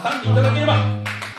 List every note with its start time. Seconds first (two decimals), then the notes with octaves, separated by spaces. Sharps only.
0.24 A2
0.69 G#2